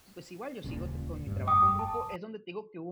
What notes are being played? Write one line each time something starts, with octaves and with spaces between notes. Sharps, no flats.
D#1 C#2 A#2
F1 G2
G5 D6 D#6
A5